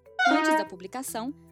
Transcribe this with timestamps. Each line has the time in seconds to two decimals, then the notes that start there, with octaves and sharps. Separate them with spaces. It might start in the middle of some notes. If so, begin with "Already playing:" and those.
0.19 F#5
0.25 F5
0.31 D#4